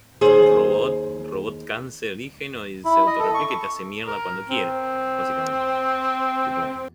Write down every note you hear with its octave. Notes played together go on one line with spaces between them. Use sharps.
D#2 G#4 C5
E4
D#5
A4
C#6
A#4
C4